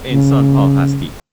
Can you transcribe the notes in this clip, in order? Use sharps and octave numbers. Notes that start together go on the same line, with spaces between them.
C#3